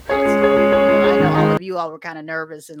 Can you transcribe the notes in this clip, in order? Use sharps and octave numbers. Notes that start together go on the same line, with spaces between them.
C#4 G#4 C#5
G#3
C#4 G#4 C#5
G#3
C#4 G#4 C#5
G#3
C#4 G#4 C#5
D#3
G#3 D#4